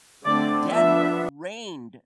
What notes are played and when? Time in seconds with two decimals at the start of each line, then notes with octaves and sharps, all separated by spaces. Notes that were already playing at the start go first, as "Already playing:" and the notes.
0.25 D3 A3 C4 D5
0.72 F3 B3 D4 E5